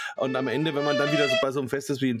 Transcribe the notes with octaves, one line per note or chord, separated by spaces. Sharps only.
A4
D5
E5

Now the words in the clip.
Und am Ende, wenn man dann wieder so bei so einem Fest ist wie in